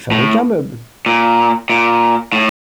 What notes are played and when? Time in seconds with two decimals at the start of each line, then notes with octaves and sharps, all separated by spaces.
0.12 A2
1.06 A#2
1.70 A#2
2.32 A2